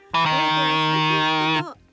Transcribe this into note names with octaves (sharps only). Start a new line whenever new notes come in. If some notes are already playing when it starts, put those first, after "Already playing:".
E3
D#3